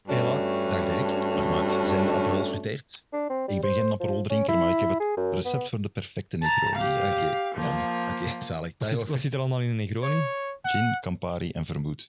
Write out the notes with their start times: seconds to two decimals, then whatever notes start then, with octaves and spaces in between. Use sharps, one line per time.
0.08 G2 A3 C#4 D4 F#4
3.13 D4
3.30 C4
3.48 G3
3.63 C5
4.00 F3
4.30 C#4
4.48 E4
5.00 G#4
5.17 F#2
5.45 B3
6.42 A5 A#5
6.76 G4 F5
7.55 F3 A#3
10.03 C#5
10.65 F#5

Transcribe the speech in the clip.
Hela. Dag Dirk. Dag Max. Zijn de Aperols verteerd? Ik ben geen Aperol-drinker, maar ik heb het recept voor de perfecte Negroni eh, gevonden. Oké, zalig. Wat zit, wat zit er allemaal in een Negroni? Gin, Campari en vermoed.